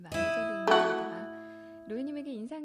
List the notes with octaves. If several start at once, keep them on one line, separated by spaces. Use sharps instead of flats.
E4 D#5
A3 F#4